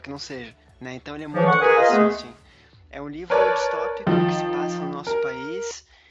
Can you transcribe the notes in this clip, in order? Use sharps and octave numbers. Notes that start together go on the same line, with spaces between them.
C#3 E3 F3
D3 F#5 C#6
G#4 A#4 B4 G#5
F4 A#4 B4 D#5
G#3 A3 B3 G#4
A#4 B4 C#5 D5 A5
D#3 F3
A#4